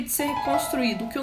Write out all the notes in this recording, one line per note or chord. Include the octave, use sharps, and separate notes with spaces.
A5
B5
G#5
F5
E5